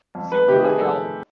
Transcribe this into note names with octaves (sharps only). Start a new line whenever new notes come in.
F2
B4
C3 D#3 G4
G#4
F2 A4